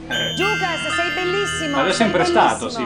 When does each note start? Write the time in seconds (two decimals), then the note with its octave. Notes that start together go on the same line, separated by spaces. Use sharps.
0.11 G6 F#7 G7
0.39 D6 F6 C7 E7 F7
0.90 D#6 F6 A6
1.10 C7
1.47 F#7
2.19 E6